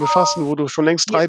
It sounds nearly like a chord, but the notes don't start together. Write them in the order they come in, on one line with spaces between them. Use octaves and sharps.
A#5 D#6 D5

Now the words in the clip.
befassen, wo du schon längst drei ja.